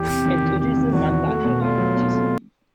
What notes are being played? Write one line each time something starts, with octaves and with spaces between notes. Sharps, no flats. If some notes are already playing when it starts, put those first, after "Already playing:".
Already playing: E2 G4
C3
D#3
E2
C3 G4
D#3
E2 F#4
E2
A3
B2
A3 F4
F#3
B2
A3